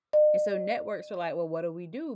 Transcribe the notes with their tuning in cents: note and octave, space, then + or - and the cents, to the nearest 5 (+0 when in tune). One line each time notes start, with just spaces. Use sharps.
D#5 -45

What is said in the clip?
And so networks were like, well, what do we do?